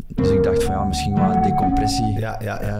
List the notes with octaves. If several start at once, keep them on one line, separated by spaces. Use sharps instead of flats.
D2 C#3 C4 A#4
F#5
D3 F#3 A3
F1 C4 C#4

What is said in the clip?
dus ik dacht van ja, misschien wat decompressie. Ja, ja, ja.